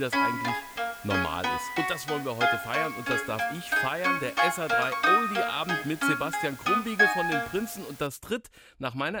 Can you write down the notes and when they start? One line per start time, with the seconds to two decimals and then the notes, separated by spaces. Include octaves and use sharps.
0.12 C#4 B5
0.45 F4
0.48 G#4
0.77 A#3
1.10 C#4 G#4
1.44 B3 B5
1.76 F#4
2.08 B3
2.41 F4 G#4
2.74 A#3 C#6
3.06 C#4 G#4
3.39 A#3
3.72 D#4 G#4
4.04 C#4 C#6
4.37 F4 G#4 C#6
4.69 A#3 F6
4.82 D#6
4.92 C#6
5.03 D#4 F#4 D#6
5.35 A#3
5.69 D#4 G#4
6.01 C#4 F6
6.33 G#4
6.66 B3 D#6
6.99 D#4 F#4 G#5
7.32 A#3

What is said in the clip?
das eigentlich normal ist. Und das wollen wir heute feiern und das darf ich feiern. Der SA3 Oldie Abend mit Sebastian Krumbiegel von den Prinzen und das tritt nach meiner